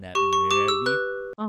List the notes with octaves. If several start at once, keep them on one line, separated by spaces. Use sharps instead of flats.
G4 C#6
C#6
G4 D6
E6
B4 F#6